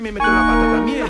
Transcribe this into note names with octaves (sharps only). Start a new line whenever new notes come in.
A#3 D#4 A#4 G#5 C#6 F#6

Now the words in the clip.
me meto en la pata también.